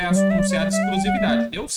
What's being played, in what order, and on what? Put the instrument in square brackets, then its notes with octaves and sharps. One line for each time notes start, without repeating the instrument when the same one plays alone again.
[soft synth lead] F#3
[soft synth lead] G3 [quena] D5
[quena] E5
D5
C#5
D5
E5
F#5
G5
F#5
E5
[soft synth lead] G3
[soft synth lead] A#3 [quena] D5